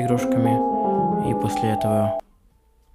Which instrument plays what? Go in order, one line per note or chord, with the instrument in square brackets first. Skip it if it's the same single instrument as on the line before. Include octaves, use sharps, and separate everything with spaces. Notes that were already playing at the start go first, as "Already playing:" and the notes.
Already playing: [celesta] C5 F5
[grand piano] B3
[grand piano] C4 [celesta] C5
[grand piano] A#3 [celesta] G#5
[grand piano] A3 [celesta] C5
[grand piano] G3
[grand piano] F3 [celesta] G#5
[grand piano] G#3
[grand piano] D4 [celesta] B4
[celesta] G5
E5